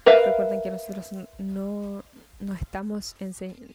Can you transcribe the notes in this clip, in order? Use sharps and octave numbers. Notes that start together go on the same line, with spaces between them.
A#4 B4 E5 F5